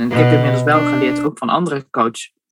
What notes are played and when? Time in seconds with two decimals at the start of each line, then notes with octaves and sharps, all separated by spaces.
0.11 B2
0.71 D4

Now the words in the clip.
En ik heb inmiddels wel geleerd, ook van andere coach,